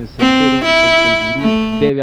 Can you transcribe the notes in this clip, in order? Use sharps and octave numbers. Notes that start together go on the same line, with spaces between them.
C4
E4
A3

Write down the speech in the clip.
el sendero en que el gurú debe